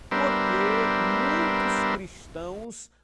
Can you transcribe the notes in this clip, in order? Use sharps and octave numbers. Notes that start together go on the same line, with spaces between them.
G3 B3 D4 A#4 C5 E5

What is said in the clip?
porque muitos cristãos